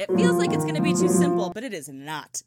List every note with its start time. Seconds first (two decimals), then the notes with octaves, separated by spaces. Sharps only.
0.09 F#3
0.15 F3
0.47 D#3
0.79 F3
0.94 F3
1.00 F#3
1.10 F3